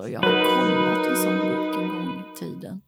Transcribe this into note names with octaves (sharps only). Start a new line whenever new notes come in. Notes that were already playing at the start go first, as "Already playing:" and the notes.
F#3 D#4 A#4 B4